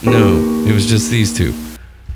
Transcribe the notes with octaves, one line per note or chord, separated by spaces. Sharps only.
D#2 A#3 G4 B4 C#6 A#6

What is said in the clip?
No, it was just these two.